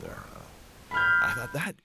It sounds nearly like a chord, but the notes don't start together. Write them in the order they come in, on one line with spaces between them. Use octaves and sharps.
B5 F6 G6